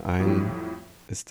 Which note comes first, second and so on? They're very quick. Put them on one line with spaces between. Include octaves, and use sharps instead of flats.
F2 G3 F#3 A2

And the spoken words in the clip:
einen ist